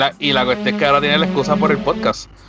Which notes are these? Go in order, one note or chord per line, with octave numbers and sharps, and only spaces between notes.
G#3
G#3
F#3
G#3
A3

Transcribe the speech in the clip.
La- y la cuestión es que ahora tiene la excusa por el podcast.